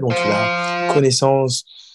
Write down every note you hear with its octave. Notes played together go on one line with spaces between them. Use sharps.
F4 C5